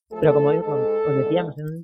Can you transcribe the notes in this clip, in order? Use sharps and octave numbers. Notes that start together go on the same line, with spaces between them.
A2 F3 A3 A4
G#2 G#3 A4
E2 D3 G#3